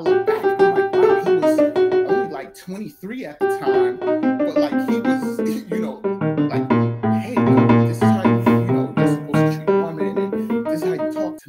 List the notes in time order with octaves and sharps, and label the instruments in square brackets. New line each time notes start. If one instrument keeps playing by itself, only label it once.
[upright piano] F#4
G4
A4
G4
G4
G4
F#4
A4
G4
F#4
D#4
D4
F#4
F#4
G4
G4
G4
F#4
F#4
D#4
C4
D4
D4
C4
A#3
C4
A#3
A3
A3
G3
D#3
D3
C3
A#2
A2
A#2
C3
A#2
A#2
A2
A#2
A#2
C3
D#3
D3
D#3
G3
G3
G3
A3
A#3
D#4
F#4
D#4
D#4